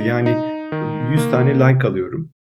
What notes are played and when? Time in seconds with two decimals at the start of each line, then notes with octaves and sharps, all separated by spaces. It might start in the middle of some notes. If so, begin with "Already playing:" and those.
Already playing: D#4
0.26 D#4
0.72 D#3
1.17 A#3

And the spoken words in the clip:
Yani 100 tane like alıyorum